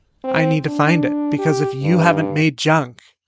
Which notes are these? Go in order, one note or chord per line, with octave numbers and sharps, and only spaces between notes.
C4
D4
G4
G2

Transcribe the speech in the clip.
I need to find it. Because if you haven't made junk,